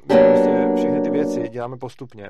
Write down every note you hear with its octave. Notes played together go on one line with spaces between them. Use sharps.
F#3 G#3 A#3 B3 D4 G4